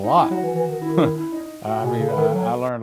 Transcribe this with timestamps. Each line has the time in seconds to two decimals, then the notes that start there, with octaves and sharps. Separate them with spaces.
0.04 D#4
0.17 E4
0.31 F#3 F#4
0.43 E3
0.55 E3
0.69 D#3
0.81 D#3 E4
0.99 E4
1.15 E4
1.32 D#4
1.66 F#4
1.83 B2 G#4
1.96 C#3 A4
2.09 B4
2.17 D#3
2.21 A4
2.34 F#3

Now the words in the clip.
lot. I mean, I, I learned